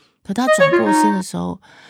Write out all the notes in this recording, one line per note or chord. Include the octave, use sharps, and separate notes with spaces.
D#5
C#5
F4
D#4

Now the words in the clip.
可他转过身的时候，